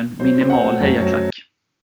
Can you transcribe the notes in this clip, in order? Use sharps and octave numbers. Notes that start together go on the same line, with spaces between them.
F#3 C5
C4
F#5
A3
F#2
F#3